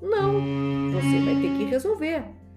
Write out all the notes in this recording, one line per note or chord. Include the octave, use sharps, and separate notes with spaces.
C#3
C#4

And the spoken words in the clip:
Não. Você vai ter que resolver.